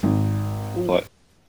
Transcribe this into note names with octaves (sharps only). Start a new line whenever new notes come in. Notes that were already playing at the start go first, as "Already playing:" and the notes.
G#1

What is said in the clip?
like